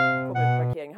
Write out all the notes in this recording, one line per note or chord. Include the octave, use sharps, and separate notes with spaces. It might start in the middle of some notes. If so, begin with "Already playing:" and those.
Already playing: C3 F5
B2 F#5